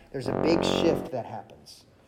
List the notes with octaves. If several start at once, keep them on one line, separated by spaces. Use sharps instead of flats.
F#1